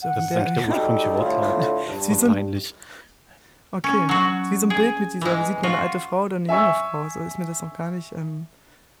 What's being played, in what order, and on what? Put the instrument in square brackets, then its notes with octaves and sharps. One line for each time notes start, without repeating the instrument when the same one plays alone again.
[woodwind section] F#5
G3 C4 D#4 F#4 G4 A4
A2 D3 F4
G2
[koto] C#4
F#3 F#4
G#4
E3 G#3
F4 F#4
[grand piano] E5 G#5 C#6 E6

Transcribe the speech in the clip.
So das ist der, eigentlich der ursprüngliche Wortlaut von so ein, peinlich. Okay. Das ist wie so ein Bild mit dieser, sieht man eine alte Frau oder eine junge Frau. So ist mir das noch gar nicht, ähm,